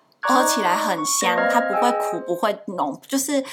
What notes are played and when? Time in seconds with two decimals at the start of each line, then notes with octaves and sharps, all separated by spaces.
0.23 D5 A#5 C#6 D6 F#6 G#6
0.98 C#6
1.21 A#3 B4 D5 A#6
1.37 C4 C5 D#5 F5 F6 G#6
1.73 G#4 D#5 G5 G#5 E6
2.13 C5